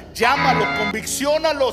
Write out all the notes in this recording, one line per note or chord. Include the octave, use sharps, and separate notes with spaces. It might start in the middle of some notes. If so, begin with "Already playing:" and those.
B5
E2
F5